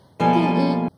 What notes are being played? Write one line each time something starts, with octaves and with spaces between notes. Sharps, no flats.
B2 F3 G3 A#3 A4 G#5